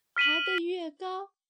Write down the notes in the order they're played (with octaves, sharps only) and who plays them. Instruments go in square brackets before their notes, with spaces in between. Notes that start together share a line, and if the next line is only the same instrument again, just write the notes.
[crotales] F6 B6 D#7 F#7